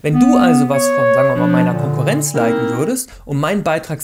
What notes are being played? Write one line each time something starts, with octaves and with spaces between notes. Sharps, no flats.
B3
C#5
F3 D4
A#2 D3
A#3 C4 D#4 E4 A#4